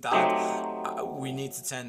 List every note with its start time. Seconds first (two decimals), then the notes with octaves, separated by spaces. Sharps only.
0.11 F#3 A3 C4 D#4 G4